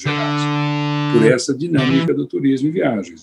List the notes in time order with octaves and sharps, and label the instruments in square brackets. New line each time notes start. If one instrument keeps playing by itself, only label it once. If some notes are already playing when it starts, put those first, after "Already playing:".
[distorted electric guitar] D3
D3
E3